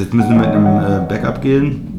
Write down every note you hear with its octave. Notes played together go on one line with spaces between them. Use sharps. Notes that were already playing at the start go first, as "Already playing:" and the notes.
G#2 F#5
A1 D#5
C#5
D#3 D#5
A1 F#5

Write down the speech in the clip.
Jetzt müssen wir mit einem äh, Backup gehen.